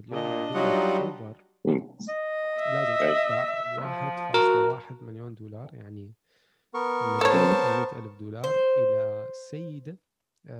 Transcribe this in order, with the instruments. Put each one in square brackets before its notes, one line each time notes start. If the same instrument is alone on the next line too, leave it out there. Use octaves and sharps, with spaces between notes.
[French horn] A#2 [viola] D4 D#5
[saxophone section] F#3 [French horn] G3 [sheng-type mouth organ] D#4 F4 F#5
[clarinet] D#5
[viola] E5
F3
[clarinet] F#4 [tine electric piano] A#4
[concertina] B3 A#4 C#6
[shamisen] A4 C#5 [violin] C5 A5
[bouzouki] C5